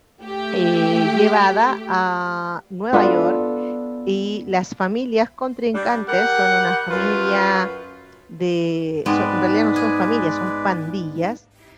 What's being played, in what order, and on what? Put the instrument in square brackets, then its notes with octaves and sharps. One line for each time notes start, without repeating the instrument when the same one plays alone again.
[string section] A3 G4
[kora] B3 D4 F4 A4
[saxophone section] G3 D4
[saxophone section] G3 G4 A#4 [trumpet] F#5
[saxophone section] F#2 B4 [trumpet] F4
[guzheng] G#2 B3 C4 [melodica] G#3 B4 D5
[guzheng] G#4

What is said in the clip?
eh, llevada a Nueva York y las familias contrincantes son una familia de, en realidad no son familias, son pandillas,